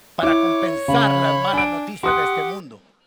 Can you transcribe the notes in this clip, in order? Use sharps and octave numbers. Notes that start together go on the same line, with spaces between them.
E4 C#5 D6
C#3 B5
D4 G#5 D7
G4 F#5 C6 D#6 F#6